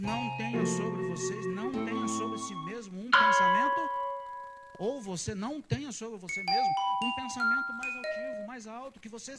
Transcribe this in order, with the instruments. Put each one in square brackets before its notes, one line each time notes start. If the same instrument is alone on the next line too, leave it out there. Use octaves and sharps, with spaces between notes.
[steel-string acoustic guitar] C3 A#5 [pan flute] G#5
[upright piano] F3 A3 A#3 [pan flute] F#4
[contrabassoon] A2 [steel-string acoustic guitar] C4 [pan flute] A4
[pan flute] C#6
[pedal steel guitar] C#5 B5 C6 F6
[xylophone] C#7
G5
B5
F7
F6
D#7
D#5